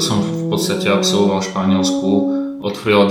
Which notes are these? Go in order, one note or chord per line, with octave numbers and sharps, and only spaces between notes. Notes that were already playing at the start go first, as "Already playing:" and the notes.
Already playing: E3
F#3
C#4
C#4